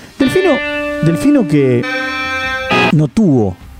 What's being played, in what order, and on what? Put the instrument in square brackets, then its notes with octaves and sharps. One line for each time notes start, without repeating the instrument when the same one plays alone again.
[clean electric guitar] D4
[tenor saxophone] C4
[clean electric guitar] B2 F#3 E5 [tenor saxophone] G#4